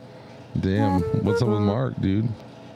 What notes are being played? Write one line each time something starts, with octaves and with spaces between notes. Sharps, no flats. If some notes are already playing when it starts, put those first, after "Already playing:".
C#4
A4
A#4
G#3